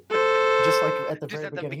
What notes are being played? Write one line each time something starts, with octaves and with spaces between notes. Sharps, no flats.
A4 C5